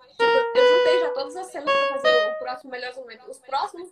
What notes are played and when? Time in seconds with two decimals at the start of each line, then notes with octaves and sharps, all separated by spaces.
0.20 A#4
0.57 B4
1.68 C#5
2.05 D#5